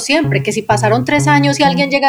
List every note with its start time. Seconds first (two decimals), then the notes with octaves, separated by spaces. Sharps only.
0.24 C#3
0.71 B2
1.18 C#3
1.65 F3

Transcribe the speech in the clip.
siempre. Que si pasaron tres años y alguien llega